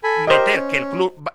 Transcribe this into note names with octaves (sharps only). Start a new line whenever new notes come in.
A4 G#5 B5
G4 A#4 C5 D#5
C#4